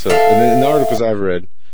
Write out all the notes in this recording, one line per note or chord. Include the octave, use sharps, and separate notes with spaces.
A4 E5 F5